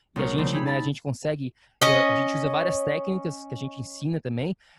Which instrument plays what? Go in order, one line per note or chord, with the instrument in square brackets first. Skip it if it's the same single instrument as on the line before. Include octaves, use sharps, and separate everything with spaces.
[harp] B1 G#3 A#4 C#5
C#3 F3 A3 C4 D4
D#4 E4 G4 G#4 B5
A5 B5 A6
[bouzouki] C#4 D#5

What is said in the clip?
E a gente, né, a gente consegue, eh, a gente usa várias técnicas que a gente ensina também.